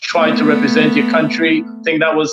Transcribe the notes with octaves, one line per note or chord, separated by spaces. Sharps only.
A3 B3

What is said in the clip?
try to represent your country. I think that was